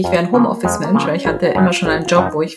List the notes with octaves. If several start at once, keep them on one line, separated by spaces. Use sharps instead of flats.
F2 F4
C#3 F3 A#3
F2 G#3
A#3
C#3 F3
C#4
G#1 F4
F#4
F#2 C#3 F#3 D#4
F4
G#1 F#4
F4
F#2 C#3 F#3
D#4